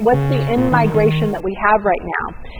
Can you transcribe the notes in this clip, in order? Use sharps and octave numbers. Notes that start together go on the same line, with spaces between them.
C#3
A#2
D#3
D#3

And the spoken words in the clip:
What's the in migration that we have right now?